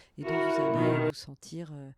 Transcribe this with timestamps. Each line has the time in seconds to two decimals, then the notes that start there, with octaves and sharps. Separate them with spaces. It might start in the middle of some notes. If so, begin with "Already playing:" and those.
0.24 E4 F#4 A#4
0.69 B2 D#3